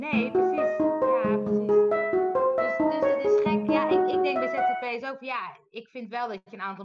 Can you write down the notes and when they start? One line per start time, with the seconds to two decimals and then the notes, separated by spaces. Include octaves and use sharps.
0.13 A3
0.35 F#4
0.58 D#5
0.80 D#4
1.02 C5
1.24 G#3
1.46 G#3
1.69 G#4
1.91 E5
2.13 F#4
2.35 C5
2.58 E5
2.80 D#4
3.02 C#5
3.25 G#4
3.46 G#3
3.69 D#4
3.91 F#4
4.13 F#4
4.36 E5
4.58 F#5